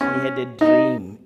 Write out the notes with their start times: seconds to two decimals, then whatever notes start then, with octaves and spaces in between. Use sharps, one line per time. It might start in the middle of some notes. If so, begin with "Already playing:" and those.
0.01 C#4
0.61 D#4